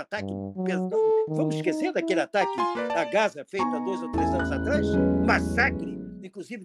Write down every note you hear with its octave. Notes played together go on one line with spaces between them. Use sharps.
G2
F#3
A4
D#3
D#4
E4
G4 A#5
F4 G#5 C6
A#3 B4 D5
D5 A5
B3 D#4 G#5 A#5 C#6
A1 E2 E4 A4 G#5
F#6
D3 G#3
F#3 B3 C#4 B4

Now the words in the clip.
ataque. Vamos esquecer daquele ataque a Gaza feito há dois ou três anos atrás? Um massacre, inclusive